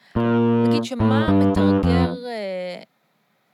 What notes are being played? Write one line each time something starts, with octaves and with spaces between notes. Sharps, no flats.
A#2
A2
G2
G2
F2